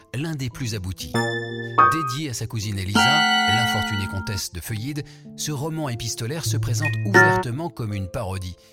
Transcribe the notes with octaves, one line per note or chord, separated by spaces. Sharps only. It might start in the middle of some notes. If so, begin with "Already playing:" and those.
A#2 A6
C#6 D#6 G6
A3 F#5 G5 A#5 F6 F#6 B6 G7
A2
A#6 D#7
F#3 F6 A6 A#6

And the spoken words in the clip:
l'un des plus aboutis. Dédié à sa cousine Elisa, L'infortunée comtesse de Feuillide, ce roman épistolaire se présente ouvertement comme une parodie,